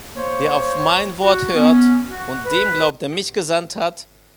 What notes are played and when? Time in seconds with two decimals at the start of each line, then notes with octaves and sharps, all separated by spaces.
0.16 A#3 C5 C#5
1.21 F#4
1.54 B3 C#4
2.08 F#4
2.45 B4